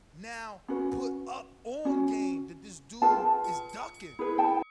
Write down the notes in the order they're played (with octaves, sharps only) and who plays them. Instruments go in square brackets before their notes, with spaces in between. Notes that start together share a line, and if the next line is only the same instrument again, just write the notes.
[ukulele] C#4 F#4 B4
C#4 F#4
F4 G#4 B4 G5 A5
E4 G#4 B4
G5 A5